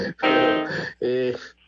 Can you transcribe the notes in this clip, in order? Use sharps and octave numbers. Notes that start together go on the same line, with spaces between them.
D#3 A3 C4 D#4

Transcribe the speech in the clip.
pero eh,